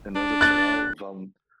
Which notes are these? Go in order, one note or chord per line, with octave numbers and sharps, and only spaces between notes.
D4
F#6 A6